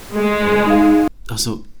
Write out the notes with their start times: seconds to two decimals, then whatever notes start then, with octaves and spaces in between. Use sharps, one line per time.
0.15 G#3
0.66 D#4 F5